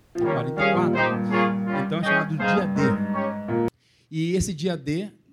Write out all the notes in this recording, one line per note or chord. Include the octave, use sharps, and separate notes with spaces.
F3
D#3 G3 A#3 C#4
G3 C#4 G#4 C#5 F5
A#2
A#2 D#4 G4 C5
G2
G2 A#3 F4 G#4 C#5
G3 C#4 F4
C#4 G#4 D#5 G5
G2 D#4 G#4 C5 F5
G2
G#2 C4 D#4 A#4 C#5
C#4 G4 C#5
A#2